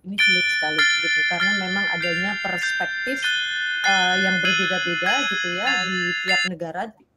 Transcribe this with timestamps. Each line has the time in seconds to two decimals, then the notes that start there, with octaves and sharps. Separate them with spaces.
0.18 F#6 A6 D7 G7
0.78 F6 A6 C7
1.40 F6 A6 C7
2.01 G6 C7 F7
2.62 G6 C7 F7
3.23 F#6 A6 C7 D#7 G7
3.84 F#6 A6 C7 D#7 G7
4.44 E6 G#6 C7 D#7 F#7
5.06 E6 G#6 C7 D#7 F#7
5.66 A6 C7 F7
6.28 A6 C7 F7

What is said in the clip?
Ini sulit sekali gitu karena memang adanya perspektif uh, yang berbeda-beda gitu ya di tiap negara,